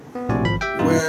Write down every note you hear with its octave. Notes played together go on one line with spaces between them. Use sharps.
B3
A#1 A2 C3 F#4 D5 G#5
G#1 F3 B5
G4 E5 G5
G2 B2 E3 D#4 F4